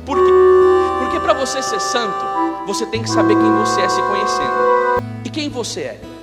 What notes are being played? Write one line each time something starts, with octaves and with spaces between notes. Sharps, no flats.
C4 F#4 G4 D5
E4
E4
B3 E4 F#4 C5
B4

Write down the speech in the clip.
Por quê? Porque para você ser santo, você tem que saber quem você é se conhecendo. E quem você é?